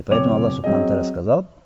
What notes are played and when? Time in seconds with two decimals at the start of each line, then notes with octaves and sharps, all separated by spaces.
0.10 F#1 B2 C4 C#5 D6 F7
0.64 F#3 C4 G#4 D#5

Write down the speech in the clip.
Поэтому Аллах Субхану Тара сказал,